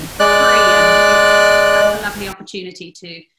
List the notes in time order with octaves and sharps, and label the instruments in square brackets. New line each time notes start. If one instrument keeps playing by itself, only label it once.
[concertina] G#3 D5 F#6